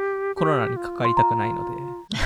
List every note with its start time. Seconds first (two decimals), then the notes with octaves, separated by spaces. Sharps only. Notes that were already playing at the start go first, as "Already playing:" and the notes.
Already playing: G4
0.36 G4
0.76 F4
1.05 C6
1.17 A#5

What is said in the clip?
コロナにかかりたくないので、